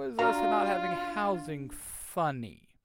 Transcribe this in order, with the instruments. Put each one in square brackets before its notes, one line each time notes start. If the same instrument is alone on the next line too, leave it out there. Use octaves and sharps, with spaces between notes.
[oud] D4 F#4 [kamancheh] F4 [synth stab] F5 A#5